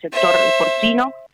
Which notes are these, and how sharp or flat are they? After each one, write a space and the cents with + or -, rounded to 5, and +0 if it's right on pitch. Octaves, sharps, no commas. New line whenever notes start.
C5 +30 E5 +0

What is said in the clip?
sector porcino